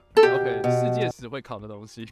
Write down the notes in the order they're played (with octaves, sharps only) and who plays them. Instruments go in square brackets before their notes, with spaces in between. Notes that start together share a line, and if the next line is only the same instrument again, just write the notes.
[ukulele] A4
[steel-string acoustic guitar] B2 [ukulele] G4
[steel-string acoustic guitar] B2